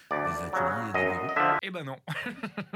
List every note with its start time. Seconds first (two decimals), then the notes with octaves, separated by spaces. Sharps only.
0.11 D2 D5
0.53 C#3 F#3
0.94 F#2 D#5
1.29 D#5
1.36 D3 F3 E5